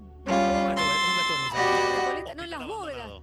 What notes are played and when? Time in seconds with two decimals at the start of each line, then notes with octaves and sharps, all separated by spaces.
0.24 G3 C#4 F4
0.77 C6 E6 A6
1.53 F#4 G4 D5 D#5 F#5 B5